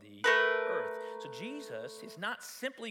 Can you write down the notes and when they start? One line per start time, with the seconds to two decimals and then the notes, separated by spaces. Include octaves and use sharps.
0.24 A3 A#4 B4